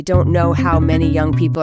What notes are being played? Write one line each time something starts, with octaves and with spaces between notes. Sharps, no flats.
F#2 C#3 C4
C#4
C4
E2 B2 D4
C#4
C4
C#4
B2